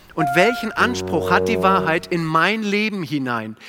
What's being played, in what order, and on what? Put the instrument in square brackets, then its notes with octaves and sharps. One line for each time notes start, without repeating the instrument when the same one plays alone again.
[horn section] F5
F#2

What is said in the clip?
und welchen Anspruch hat die Wahrheit in mein Leben hinein?